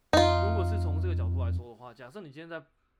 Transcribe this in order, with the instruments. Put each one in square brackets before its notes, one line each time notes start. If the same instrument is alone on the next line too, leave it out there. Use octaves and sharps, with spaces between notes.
[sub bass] F2 [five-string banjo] D#4 F4